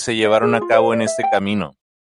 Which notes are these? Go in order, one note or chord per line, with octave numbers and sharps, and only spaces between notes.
D#5
G#4
F4
C5
D5
E5
G5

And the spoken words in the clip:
se llevaron a cabo en este camino,